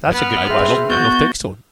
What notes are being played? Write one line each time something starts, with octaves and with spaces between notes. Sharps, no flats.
B3 B4 F6
C4 G#4 E5
B3 F#4 G6 A6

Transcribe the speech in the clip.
That's a good I, I question. don't I don't think so.